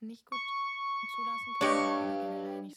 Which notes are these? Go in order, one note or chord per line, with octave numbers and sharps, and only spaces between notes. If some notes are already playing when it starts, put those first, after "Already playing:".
C#6
G2 D4 G4 C#5 D#5